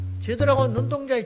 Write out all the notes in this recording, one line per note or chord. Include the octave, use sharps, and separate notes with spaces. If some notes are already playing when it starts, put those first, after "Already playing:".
Already playing: F#2
G#2
A#2
A#2